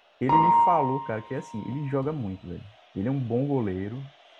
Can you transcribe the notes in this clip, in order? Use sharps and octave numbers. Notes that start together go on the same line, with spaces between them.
A#5 C6